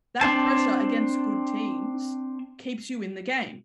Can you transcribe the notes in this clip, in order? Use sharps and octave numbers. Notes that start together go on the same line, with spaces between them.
C4 D4 C5 A5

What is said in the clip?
That pressure against good teams keeps you in the game.